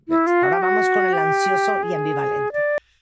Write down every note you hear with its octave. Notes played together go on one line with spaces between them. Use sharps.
E4
F4
F#4
G4
F#4
G4
G#4
D5